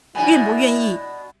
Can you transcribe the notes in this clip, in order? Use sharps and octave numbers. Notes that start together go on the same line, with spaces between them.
B2 D4 E4 C#5 G#5 B5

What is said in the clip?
愿不愿意